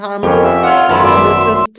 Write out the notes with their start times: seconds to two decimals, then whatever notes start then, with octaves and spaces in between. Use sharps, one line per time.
0.23 F2 B3 C#4 G4 A#4
0.43 E5 F5
0.63 F4 C#5 F#5
0.89 G#1 F#2 A#2 B3 E4 A4 B4 C6
1.04 D5 E5